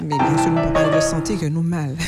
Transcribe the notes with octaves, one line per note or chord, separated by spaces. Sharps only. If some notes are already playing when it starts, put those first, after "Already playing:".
A#5
C2 C3 E3 G5 A5
G5 A5
D5 E5
C#5 D#5
D5
C#5 D#5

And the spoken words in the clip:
Mais bien sûr, nous ne pouvons pas parler de santé que nous mal.